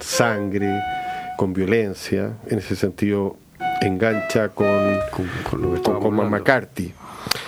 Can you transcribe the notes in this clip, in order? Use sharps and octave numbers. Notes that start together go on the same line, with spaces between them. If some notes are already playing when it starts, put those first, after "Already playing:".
C5
F#5
F#5
E5
D#5
F#4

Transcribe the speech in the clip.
sangre, con violencia, en ese sentido engancha con, con, lo que con, McCarthy.